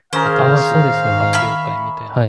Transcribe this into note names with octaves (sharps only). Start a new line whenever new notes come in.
D#3 C#4 G#4 A#4 C5 F5
E5 B5 F6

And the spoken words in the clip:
新しい。発表会みたいになはい。